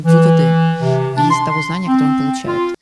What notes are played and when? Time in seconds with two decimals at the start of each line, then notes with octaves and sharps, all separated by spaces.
0.04 E3
0.82 C3
1.16 D4
1.30 C6
1.87 C4
2.46 F4